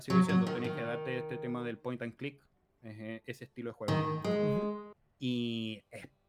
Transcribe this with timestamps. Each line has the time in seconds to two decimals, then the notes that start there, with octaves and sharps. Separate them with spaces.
0.10 F#3
0.29 F#3
0.47 D#3
0.64 D#3
3.88 D#3
4.24 G#3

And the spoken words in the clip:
sigo diciendo, tenéis que darte este tema del point and click, es, ese estilo de juego. Y es